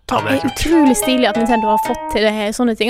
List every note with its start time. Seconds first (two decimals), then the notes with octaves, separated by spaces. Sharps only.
0.18 D#3
0.32 E3
0.48 G5
0.72 D4
0.86 G#4
1.02 D#4
1.35 E3
1.49 A5
1.85 D#4